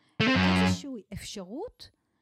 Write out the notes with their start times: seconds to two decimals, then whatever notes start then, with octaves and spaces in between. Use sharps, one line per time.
0.21 A3
0.28 C4
0.35 F#2